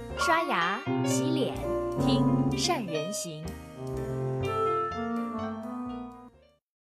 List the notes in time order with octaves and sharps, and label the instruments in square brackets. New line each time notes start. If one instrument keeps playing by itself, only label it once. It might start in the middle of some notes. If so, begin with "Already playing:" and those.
[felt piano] C#6 F6
C3
F4 D5
C#3 A3 B3 C4
[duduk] C3
C3
A4
A#3
A3
B3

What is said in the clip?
刷牙、洗脸、听善人行。